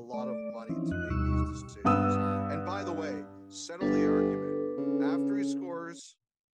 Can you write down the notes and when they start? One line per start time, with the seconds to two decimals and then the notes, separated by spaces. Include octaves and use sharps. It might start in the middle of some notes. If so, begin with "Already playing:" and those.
0.14 A3 D5
0.69 E3 F3 C4 C#4 D#4 E4
0.91 F2 F4 D#5 F#6
1.10 D2 B2 G3 D#4 C#6 E6
1.85 G2 B3 D#6 E6
3.81 G1 D4 A4 B4
4.77 C#3